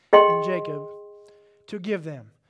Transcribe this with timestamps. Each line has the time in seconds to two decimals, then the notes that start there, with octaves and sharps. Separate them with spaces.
0.13 G#4 D#5 G5 C6